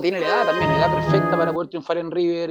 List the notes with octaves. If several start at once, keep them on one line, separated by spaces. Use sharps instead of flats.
G#4 C5 D#5
D#1 A1 A#5
E3 F3 D4 G#4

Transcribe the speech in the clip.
Tiene la edad también, la edad perfecta para poder triunfar en River.